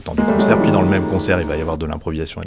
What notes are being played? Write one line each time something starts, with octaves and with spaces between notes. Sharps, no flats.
G#3 A#3
G3 A3
F#3 G#3
F3 G3
D#3 F3